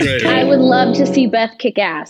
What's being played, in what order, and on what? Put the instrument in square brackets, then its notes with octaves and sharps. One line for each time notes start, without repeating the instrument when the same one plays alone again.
[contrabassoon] G2 [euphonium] C#3 [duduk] F#3 [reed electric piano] E4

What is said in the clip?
Right. right. I would love to see Beth kick ass.